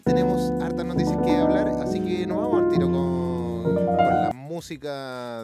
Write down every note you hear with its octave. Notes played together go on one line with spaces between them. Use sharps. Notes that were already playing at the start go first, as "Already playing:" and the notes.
D2 D3 F3 B3
D2 D3 F3 B3
D4
B3
D4
D#4
G#2 F#3
D#4
F4
F2 F3 F4
F#2 F3 A#4
D5
F5
D#5
F5
F#5